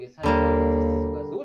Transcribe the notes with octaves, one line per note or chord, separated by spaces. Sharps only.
D#2 D3 G3 A#3